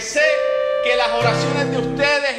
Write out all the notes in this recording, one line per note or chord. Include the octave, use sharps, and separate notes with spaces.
C5 D5
C3 E3 A#4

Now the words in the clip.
sé que las oraciones de ustedes